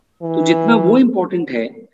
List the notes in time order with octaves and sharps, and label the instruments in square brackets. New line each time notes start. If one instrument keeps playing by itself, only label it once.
[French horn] E3